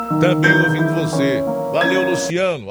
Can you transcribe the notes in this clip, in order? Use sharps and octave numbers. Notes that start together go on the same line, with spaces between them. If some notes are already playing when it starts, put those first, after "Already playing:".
Already playing: A#3 E6
D#3
E2 G6
E4
C#4
A#3
C#4 G#6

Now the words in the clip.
também ouvindo você. Valeu, Luciano.